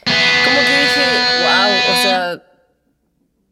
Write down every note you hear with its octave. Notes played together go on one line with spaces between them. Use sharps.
B3 G#4